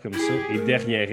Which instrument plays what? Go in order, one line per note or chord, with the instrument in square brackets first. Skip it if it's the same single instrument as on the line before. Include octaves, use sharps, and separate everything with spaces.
[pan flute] E4 [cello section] G4 G#4
[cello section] A3 [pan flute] A#4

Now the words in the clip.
comme ça, et derrière